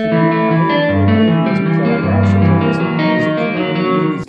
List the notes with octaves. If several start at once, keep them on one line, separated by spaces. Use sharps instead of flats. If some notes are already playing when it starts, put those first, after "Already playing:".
Already playing: A3
E3
A3
E3
D4
G2
A3
E3
G3
E3
A#3
G2
G3
E3
A#3
F#3
D#4
D#3
A#3
F#3
F#3
D#3